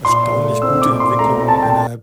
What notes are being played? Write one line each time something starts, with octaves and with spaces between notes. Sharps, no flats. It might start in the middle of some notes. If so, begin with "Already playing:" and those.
A#2 C6
A#2
A3
C4 E6
A#2 D6
D6
A#2 C6
A3 A#5
C4 A#5
A5
A#2 G5
A5